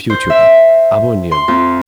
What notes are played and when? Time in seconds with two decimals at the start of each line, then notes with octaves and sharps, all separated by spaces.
0.10 C5
0.30 E5
1.31 C6
1.48 F2